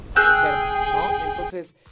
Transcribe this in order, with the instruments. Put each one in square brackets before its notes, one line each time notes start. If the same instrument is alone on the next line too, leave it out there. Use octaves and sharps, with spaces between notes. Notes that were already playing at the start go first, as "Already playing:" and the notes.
[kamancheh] G#4 G5 [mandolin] E6 F#6 G6